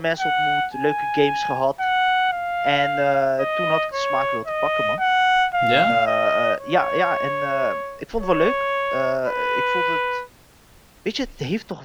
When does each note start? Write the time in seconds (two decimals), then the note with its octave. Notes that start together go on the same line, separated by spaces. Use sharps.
0.19 F#5
0.73 G#5
1.80 F#5
2.33 F5
3.40 D#5
3.93 C#5
4.47 D#5
5.00 F#5
5.54 F5
6.06 D#5
6.60 C#5
8.20 C#5
9.27 B4